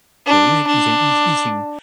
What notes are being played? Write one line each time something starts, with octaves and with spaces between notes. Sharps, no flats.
D4
D4